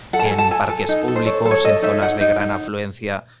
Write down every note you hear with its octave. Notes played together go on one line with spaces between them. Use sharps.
A4 F#5
A5
G#5
A4
A5
A4 G#5
A4
D#4
A4
C5
A4 C#5
A4
C#5
A4 D#5
D#4 E5
D#4 F#5
D#4
D#4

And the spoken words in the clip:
en parques públicos, en zonas de gran afluencia